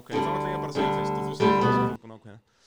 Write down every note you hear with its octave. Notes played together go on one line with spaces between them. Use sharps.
D2 D3 G3
D2 D3 G3
D2 D3 G3 A3
B2 B3